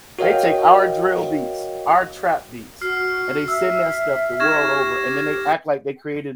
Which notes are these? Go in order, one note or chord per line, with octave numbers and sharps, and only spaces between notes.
F#4 A#4 C#5 D#5 F5 G5
F#4 F6 C7
E5 E6
D#4 G4 C#6 F6 G#6 A#6 E7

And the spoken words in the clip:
they take our drill beats, our trap beats, and they send that stuff the world over, and then they act like they created